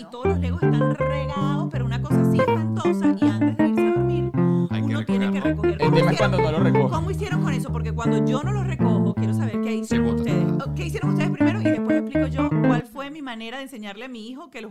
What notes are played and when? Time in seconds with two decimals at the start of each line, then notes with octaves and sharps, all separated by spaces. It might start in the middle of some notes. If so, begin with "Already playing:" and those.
0.25 F2 G4
0.62 D3 A3 G4
0.81 C5
1.00 D2 C5
1.36 D3 G3
1.74 C2
2.10 C3 F3 A3
2.39 C5
2.48 A2 A#4
2.85 G3 F4
3.04 D4
3.22 A2 D4
3.41 D4
3.59 A3 D#4
3.77 F4
3.96 C2
4.34 C3 F3
4.71 A2
5.09 G3
5.45 D#2 D#4
5.64 F4
5.82 D3 F3 A#4
5.93 A#4
6.01 C5
6.20 C2 C5
6.38 A4
6.57 C3 G3
6.75 A4
6.94 D#2
7.31 D#3 G3
7.68 D#2
8.05 D3 A3
8.43 C2
8.79 A#2 F3 A3
9.17 A2
9.54 A3
9.91 D#2 A#3
10.28 D3 F3 A3
10.66 D2
11.03 D3 G3
11.40 A2 D4
11.65 D#4
11.77 A3
11.90 D#4
12.14 D#2 D#4
12.39 D4
12.51 D#3 A3
12.64 C4